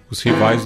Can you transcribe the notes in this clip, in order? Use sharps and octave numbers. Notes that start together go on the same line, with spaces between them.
G#1 G#2 E3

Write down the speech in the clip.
os rivais